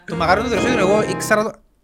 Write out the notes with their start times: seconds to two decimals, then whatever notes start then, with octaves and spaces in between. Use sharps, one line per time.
0.13 F1 C#2 A#3 C#4
0.55 F1 E2 D3 E3 G3 D#5 G#5
1.02 C3 E3 C4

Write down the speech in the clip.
Το μαγάρο του Δροσόντου, εγώ ήξερα το...